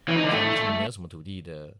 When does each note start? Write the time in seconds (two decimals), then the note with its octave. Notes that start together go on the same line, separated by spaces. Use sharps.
0.08 E3
0.16 D#4
0.24 D3
0.32 A3